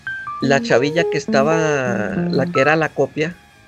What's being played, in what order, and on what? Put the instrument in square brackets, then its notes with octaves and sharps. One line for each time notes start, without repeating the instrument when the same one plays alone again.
[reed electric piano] G6
D6
A#3
A#4
G#4
A3
A4
G3
F3
E6